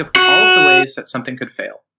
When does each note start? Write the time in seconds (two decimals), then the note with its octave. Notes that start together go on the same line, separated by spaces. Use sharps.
0.16 F#4